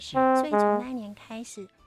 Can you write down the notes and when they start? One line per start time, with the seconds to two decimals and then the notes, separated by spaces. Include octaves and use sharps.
0.15 C4
0.52 G#3